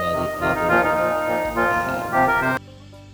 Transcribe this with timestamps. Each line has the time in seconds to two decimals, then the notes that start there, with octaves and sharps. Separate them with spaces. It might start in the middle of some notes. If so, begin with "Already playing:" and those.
Already playing: D#5
0.12 C3 D#3
0.41 C3 D#3 F4
0.55 D#4
0.69 A#2 F3 F4
0.84 D#4
0.98 A#2 F3
1.27 A#2 F3
1.55 A#2 F3 F4
1.83 C3 F3
2.12 C3 F3 G4
2.27 A#4
2.41 C3 C5